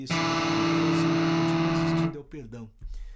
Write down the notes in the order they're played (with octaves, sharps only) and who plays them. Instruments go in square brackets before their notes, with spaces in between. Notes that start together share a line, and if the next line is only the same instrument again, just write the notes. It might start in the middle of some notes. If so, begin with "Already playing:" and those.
[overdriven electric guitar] D3 E3